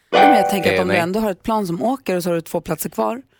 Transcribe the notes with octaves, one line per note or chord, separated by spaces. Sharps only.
B4 D5 F#5 G5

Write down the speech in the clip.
Nej, men jag tänker att Eh, om nej. du ändå har ett plan som åker och så har du två platser kvar.